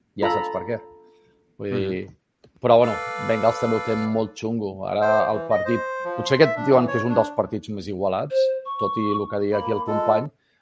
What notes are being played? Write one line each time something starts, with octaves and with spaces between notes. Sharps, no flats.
F4 A4 A#5 B5
A4 B4 D5 F5
C5
E3
D#5
C5
F3
C6
E5
D4
E3
C#5
D4
C5
C#6
A#3 B5
G#3 F4 A4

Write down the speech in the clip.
Ja saps per què. Vull dir... Però, bueno, Bengals també ho té molt xungo. Ara el partit... Potser aquest diuen que és un dels partits més igualats, tot i el que deia aquí el company.